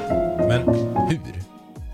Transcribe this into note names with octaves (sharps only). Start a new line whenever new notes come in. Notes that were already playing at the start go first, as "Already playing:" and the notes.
Already playing: G#3 F5
F3 E5
F3 D#5
A#2 D5
F#3 G#5